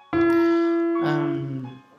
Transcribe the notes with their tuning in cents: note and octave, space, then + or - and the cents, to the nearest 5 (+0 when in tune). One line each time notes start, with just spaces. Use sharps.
E4 +35